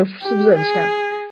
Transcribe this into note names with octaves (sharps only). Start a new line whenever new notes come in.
G4
G#4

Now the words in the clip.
是不是很像？